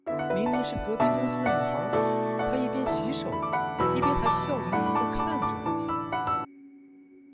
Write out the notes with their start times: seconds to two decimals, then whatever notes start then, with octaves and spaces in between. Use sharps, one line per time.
0.06 D3 B3 E4 E5
0.19 F#5
0.30 B4 E5
0.46 A5
0.53 D5 F#5
1.00 B2 B3 D4 E5 A5
1.46 D5 F#5
1.93 B2 A3 E4 A4 D5
2.39 D5 F#5
2.86 E2 D3 A3 E4 E5 A5
3.32 B5
3.42 D6
3.53 F#5 B5
3.79 E2 B2 F#3 B3 B5 E6
4.02 A5 D6
4.26 A5 D6
4.72 A2 A3 D4 F#5 B5
4.86 B5
4.95 A5 D6
5.19 A5 D6
5.32 B5
5.42 A5 D6
5.66 A2 E3 D4 A5 D6
5.88 B5 E6
6.12 F#5 B5
6.27 E6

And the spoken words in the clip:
明明是隔壁公司的女孩，她一边洗手，一边还笑盈盈地看着我。